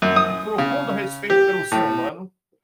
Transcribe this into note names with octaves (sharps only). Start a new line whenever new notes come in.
F#2
D#6
C#3
G4
A2